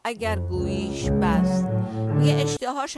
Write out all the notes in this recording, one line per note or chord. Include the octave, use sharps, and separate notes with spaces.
F2
C#2
C#2
F#3
A2
D3